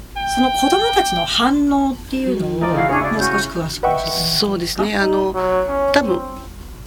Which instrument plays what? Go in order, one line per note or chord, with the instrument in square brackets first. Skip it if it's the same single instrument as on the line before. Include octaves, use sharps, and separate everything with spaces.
[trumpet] G5
[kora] D#4 F4 D5
[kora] C#3 E4 F#4 [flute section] F5
[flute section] C#4 D4 G#4 [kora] C#5
[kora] E4 [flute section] D5
[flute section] C#4 F#4 G6
[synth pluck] B4 D#5 E5 F#5 G5 C#6
[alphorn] D#4
F#3
C#4
C4